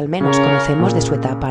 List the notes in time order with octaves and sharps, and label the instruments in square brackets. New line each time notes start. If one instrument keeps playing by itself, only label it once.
[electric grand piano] C#3 [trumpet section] C#4 A#4 C#5 F5
[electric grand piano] A#2